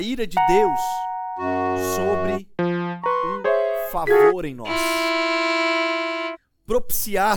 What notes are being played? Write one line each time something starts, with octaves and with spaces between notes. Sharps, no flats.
F#5 A#5
F#2 F#4
F3
B4 A#5 C6 C#6
G#4 C5 C#5 E5
F4 F#4 G#4 A4 G#6 B6
E4 F4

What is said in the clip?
ira de Deus sobre um favor em nós. Propiciar